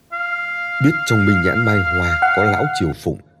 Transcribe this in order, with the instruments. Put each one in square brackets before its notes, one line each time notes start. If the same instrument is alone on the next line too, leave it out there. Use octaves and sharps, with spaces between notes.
[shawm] F5
[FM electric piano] F#5